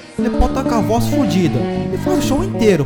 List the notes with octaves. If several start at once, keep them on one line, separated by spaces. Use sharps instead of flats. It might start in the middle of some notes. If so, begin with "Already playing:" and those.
A3
D4
D2
D4
A2
A2
D4
A2
A2
F#3
G1
G1
D4
A2
A2
F#3